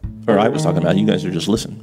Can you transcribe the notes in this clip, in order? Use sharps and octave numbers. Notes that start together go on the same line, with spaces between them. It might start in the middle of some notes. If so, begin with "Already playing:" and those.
A2
C#3
D#3
C#3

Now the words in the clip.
or I was talking about it, you guys are just listening.